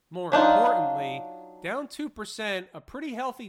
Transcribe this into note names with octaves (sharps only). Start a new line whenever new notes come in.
F#3 D4 D#4 F4